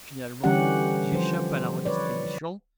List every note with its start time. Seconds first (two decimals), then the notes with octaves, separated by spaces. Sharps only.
0.44 D3 E3 G3 C#4 G4 F#5
1.12 F3 C5
1.85 B4 C#5 D5